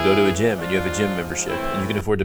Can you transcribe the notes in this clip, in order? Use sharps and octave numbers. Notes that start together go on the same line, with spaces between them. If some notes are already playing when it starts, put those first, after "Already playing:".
Already playing: A2 E3 E4 G#4
G#2 F3 D4 F4
A2 E3 C4 E4